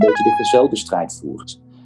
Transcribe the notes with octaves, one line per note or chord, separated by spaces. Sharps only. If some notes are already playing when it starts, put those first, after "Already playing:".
E5
B4
G#5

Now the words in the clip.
beetje de gezelde strijd voert.